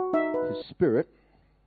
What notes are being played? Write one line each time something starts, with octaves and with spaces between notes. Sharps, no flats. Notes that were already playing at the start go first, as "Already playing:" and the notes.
Already playing: F#4
D#4 E5
B4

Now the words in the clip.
His Spirit,